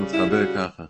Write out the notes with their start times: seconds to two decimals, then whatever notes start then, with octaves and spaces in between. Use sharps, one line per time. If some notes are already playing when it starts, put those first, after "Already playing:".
Already playing: C#3 G3
0.12 E4
0.30 F#4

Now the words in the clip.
מתחבר ככה.